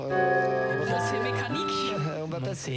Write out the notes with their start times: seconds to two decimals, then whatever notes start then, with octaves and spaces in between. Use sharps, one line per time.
0.10 G3 A3 F#4 C5 D#5 F#5 G#6
0.87 G4 B4 F5 A5
1.50 G3 D4 E6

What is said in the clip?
Euh, on va bien, passer. c'est mécanique. Euh, on va passer.